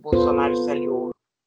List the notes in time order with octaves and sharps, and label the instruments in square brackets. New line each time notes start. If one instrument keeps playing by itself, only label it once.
[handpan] B3 F4 A4 B4 C5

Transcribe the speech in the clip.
Bolsonaro se aliou